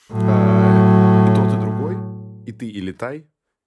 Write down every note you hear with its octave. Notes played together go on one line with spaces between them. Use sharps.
A2 F#3